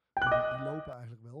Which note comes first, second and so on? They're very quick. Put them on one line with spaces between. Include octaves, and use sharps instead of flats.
G5 F#6 D6 D#5